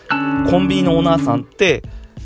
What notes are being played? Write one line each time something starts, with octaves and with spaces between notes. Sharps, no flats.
D3 C#4 A5 E6 F#6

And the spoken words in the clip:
コンビニのオーナーさんって、